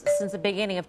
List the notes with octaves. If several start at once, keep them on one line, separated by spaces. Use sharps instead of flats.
D5